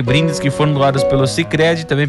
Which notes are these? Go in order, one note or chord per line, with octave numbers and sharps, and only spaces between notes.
F#3 B4
F#2
F#3
F#2
B3 C#5
G#2
G#2
B3